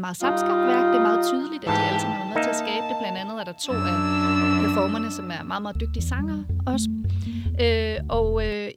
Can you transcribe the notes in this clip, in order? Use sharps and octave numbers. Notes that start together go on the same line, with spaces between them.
G3 D#4 F4
G#2 E3 G4 A5
A5
A#3 D#4 E5
F#2 D4 E6
D2
E2
G3
F2
A3
F#2
A#3
E2
D2
E1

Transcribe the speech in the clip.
meget samskabt værk. Det er meget tydeligt, at de alle sammen har været med til at skabe det. Blandt andet er der to af, performerne, som er meget, meget dygtige sangere også. Øh, og øh,